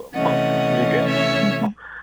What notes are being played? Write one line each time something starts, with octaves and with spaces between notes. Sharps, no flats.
C3 E3 A3 C#4 D#5 F#5
C#5 E5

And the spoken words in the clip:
矿产资源。嗯，好。